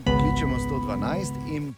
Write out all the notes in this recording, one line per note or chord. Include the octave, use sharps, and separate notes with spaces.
G#1 C#2 B3 B5